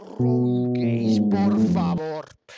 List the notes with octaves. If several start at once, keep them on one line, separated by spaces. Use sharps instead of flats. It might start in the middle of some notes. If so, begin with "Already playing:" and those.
B2
A#2
A2
G#2
G2
G#2
A2
F2